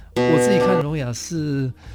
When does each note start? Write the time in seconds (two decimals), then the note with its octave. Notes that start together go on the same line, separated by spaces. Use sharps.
0.16 B2
0.60 D4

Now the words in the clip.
我自己看龙雅是。